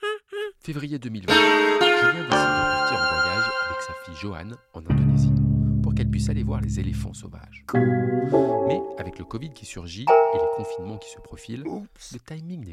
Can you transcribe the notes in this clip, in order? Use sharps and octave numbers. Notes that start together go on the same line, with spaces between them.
G#3 A3 D#4
F4
D2 C5 D5 G5 F6
C#2 A2 C#3
B2 G3 G4 F5 G#6 B6
C#4 E4 G4 A4 C#5 G#5
A#4 C5 E5 G5 G#5 A#5